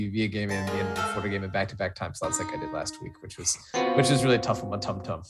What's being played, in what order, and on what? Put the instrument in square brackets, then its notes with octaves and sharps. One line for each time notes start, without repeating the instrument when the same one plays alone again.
[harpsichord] D3 A5
[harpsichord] G#3 [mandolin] A#3
[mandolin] A3 A4 F5
[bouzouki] D#4
[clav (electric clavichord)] B3 C4 F4 F#4 B4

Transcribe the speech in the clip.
UVA game and the end of the Florida game in back-to-back time slots like I did last week, which was, which was really tough on my tum tum.